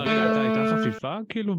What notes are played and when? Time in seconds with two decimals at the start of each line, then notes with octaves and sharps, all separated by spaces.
0.06 A3